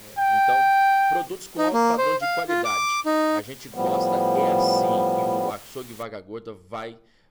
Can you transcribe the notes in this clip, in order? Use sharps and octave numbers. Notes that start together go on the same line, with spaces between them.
G5
D#4
A#3
C5
F5
F4
D6
D#4
A2 F3 G3 B3